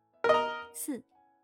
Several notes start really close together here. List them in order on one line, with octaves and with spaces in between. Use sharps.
A#4 D#5 A#5